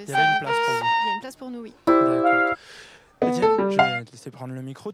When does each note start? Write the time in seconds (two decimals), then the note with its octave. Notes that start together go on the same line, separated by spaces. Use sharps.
0.14 G5
0.48 A#4
0.84 A#5
1.87 E4 G4 C5 D5
2.23 F5
3.22 B3
3.42 A4
3.58 G3
3.79 F5